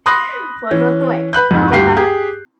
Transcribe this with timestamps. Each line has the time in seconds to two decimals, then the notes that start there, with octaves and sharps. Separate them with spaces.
0.06 B5 C6 D#6 F#6 A#6
0.71 E3 C#4
1.33 B4 B5 F#6 G6
1.51 F2 G#2
1.71 D2 G2 G4 C7
1.96 G4 G#4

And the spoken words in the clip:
：“我说对。”然后她。